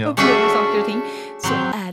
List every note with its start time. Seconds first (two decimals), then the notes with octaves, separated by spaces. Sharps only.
0.17 A3 C#4 D4 F#4 G#4 E5
1.44 F#3 C4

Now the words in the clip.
ja. upplever saker och ting, så är